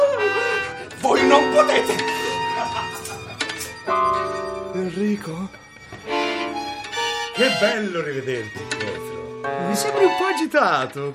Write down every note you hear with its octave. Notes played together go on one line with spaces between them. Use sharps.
G4 B4 G5
C4 F#4 A4 A#5
G2 F#4 E5 C6 D6 D#6
A3 D4 E4 F4
G#5
A#4 G#5 A#5 D6 F#6 A6
B4 E5 F5 G#5 F6 G6
B2 G4 A4
C#3 C#6 G6
C#5 F#5 A5 B5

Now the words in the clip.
Voi non potete! Enrico? Che bello rivederti, Pietro. Mi sembri un po' agitato.